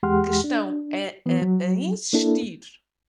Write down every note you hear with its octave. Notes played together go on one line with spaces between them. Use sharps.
E2 G#3 G4 F#5 C6 F6
D4
E3 B3 B4
F#3
A#3 D4 E4 A4